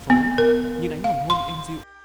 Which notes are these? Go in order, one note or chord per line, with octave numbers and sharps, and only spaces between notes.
B3
A#4
F5
C6